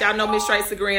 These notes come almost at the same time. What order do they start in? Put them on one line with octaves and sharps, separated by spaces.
F#5 G#5 D6 A#5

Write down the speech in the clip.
Y'all know Miss Tracy Green.